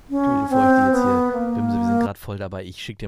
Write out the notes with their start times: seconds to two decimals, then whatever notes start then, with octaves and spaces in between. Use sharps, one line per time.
0.10 C#4
0.50 C4
0.92 B3
1.32 A#3